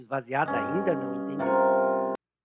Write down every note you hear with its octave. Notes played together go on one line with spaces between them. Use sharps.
G2 C#4 D#5
C3 F4 A#4 C#6